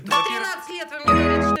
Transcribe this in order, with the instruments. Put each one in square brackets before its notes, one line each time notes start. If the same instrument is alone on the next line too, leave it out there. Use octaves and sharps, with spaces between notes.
[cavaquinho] A5 C#6 D6
[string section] E2 [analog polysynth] G#3 G#4 [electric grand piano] D#6